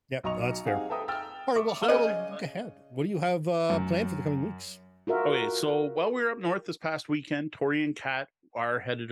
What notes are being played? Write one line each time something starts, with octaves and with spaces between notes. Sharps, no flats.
B1 F#3 D#5 A#5 C#6 F7
C4 D#4 G4 G#4 F5 F#5
A4 B4 E5 G5 A#5 D#6
G5 E6 F6 A6
E5 C#6 D6
C#3 D#5
F#2
F4 F#4 A#4 E5